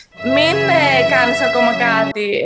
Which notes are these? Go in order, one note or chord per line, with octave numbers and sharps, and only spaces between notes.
F#2 C#3 E3 E5
C#3 F#3 C#4